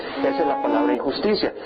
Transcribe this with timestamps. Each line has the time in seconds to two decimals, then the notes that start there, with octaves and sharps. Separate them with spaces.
0.16 C#4
0.61 D4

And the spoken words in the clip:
Esa es la palabra injusticia.